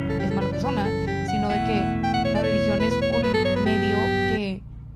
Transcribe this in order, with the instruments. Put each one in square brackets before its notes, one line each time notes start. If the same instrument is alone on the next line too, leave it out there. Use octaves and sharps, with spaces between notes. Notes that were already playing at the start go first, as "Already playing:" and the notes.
Already playing: [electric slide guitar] F#2 C#3 E3 G3 C#4
[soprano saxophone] A4
G4
A4
B4
D5
B4
A4
G4
F#5
[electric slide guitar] E2 B2 A3 E4 [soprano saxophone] F#5
[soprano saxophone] G5
F#5
C#5
D5
C#5
B4
B4
C#5
C#5
[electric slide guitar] G2 F#3 B3 [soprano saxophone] B4
[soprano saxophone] A4
C#5
B4
G4